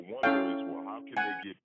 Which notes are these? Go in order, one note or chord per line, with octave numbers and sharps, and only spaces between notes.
C#4 E4 A4 C#5 F5 G5
F#5 G#5